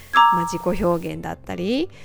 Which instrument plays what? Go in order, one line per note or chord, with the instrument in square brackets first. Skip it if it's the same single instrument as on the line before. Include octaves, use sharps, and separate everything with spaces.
[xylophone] A#5 D6 E6 G#6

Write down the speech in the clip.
まあ、自己表現だったり